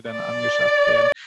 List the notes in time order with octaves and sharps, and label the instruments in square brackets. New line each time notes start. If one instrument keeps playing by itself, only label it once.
[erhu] D5